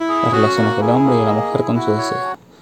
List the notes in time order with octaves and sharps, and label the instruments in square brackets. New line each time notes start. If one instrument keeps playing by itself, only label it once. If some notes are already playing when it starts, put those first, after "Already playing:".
Already playing: [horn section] E4
[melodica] G#4
[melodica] C#4 [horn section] F#4
[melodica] A#3
[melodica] E4 [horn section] G#4
[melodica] A#3
D#5
E4
[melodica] E4 [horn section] F#4
[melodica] C#5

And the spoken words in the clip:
las relaciones del hombre y de la mujer con su deseo.